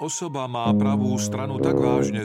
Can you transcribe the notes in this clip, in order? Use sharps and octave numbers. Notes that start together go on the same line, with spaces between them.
G#2
C#2